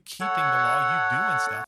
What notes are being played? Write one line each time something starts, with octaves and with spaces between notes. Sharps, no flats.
A4 C#5 F#5